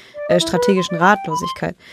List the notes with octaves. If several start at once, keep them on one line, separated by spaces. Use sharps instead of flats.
D5
D#5
E4
B4
C6
D5
C6
G5
B5
C6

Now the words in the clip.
äh, strategischen Ratlosigkeit.